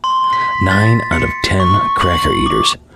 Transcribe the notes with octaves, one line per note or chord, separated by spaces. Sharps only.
C6
B6
A6
C#7
C#6
F#7
D6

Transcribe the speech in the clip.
Nine out of ten cracker eaters